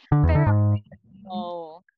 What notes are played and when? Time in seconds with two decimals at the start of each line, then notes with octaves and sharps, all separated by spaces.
0.12 D3
0.23 E2
0.35 D3
0.47 G#2